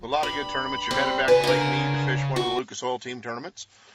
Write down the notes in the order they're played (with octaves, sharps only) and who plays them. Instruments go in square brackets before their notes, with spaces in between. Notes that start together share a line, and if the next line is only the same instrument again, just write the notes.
[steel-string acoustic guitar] G2 [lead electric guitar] B5
[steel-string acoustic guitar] G3 C4
[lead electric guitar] C#3 G#5 [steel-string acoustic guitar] B4
[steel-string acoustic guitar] D3 A#4
F#4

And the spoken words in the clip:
A lot of good tournaments. You're headed back to Lake Mead to fish one of the Lucas Oil Team tournaments